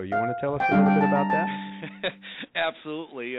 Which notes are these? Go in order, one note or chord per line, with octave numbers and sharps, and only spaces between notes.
F5
G5
G3 D4 G4 F5
G5
A5
A#5
A5